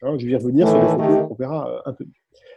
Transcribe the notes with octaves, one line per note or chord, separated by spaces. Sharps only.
A2 D#3 E3 A3
D#3 A3 G4